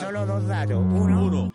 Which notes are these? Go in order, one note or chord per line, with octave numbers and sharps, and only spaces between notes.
G#2
F#2